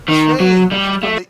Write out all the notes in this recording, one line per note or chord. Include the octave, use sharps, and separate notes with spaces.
D#3
F#3
G3
A3